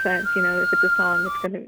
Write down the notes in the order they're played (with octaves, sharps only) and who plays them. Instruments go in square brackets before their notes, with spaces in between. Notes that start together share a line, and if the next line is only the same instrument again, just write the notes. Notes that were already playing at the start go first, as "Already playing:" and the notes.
Already playing: [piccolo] G6
F6
D6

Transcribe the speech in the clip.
sense, you know. If it's a song, it's gonna